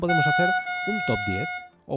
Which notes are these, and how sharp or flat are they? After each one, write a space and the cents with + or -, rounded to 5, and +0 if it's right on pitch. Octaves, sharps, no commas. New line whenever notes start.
F#5 -15
F#5 -40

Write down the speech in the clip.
podemos hacer un top 10 o